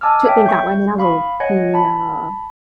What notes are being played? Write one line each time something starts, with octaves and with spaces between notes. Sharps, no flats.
D#5 G#5 A5 D6 E6 F6
C#5 E5 G5
C#6 G6
F5 B5 C#6 D#6
C#5 D#5 F#5 G#5
A5 B5